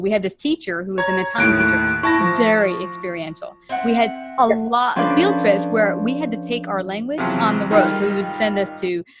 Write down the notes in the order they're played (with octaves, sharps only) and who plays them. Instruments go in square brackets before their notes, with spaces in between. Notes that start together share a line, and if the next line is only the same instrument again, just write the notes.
[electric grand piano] C#5 A#5 G#6
[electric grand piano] D#2 A2 [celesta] F#6 D7
[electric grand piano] E4 A5 A#6 [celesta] C#6
[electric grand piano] F3
[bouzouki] C4 E5 F#5
[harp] F3 C#4 D4 A4 B4 D5
[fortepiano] E2 C3 F3 F#3
G#2 D#3 G3 D#4 F4